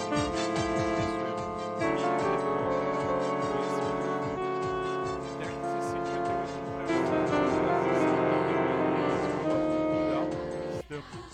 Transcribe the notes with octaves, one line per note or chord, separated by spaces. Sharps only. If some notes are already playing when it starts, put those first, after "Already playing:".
Already playing: G#2 F3 A3
D4
E4
C#3 F#3 A3 D4 E4
F4
G4
G#4
C5
C#5
C5
C#5
G#4
G#4
F#4
C#3 F3 A3 F#4
F4
F2 C3 D#3 F#3 E4
D#4
D4
D#4
F4
E4
D#4
D#4
E4
D#4
D4
D4
D#2 D3 F3 D#4